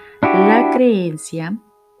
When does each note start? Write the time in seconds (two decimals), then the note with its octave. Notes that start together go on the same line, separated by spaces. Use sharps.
0.23 D4 E4 F#4 G4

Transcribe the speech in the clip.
la creencia